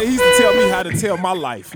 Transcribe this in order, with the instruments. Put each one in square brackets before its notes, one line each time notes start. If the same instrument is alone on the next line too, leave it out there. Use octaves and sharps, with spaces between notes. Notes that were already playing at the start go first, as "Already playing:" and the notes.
[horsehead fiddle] B4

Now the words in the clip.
He used to tell me how to tell my life.